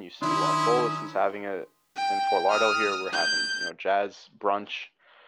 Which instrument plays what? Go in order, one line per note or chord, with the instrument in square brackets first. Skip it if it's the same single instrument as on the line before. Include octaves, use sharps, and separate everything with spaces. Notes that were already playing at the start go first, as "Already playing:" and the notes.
[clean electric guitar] D#3 D4 [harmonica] F#3 C#4 D#6 [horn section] E4 [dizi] C6
[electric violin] G5
D#6 F6
G6